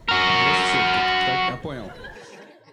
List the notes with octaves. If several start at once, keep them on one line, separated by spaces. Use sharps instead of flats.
F#4 A#4